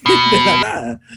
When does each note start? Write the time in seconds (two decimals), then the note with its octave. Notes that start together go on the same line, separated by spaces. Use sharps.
0.06 B2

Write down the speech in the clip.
de la nada.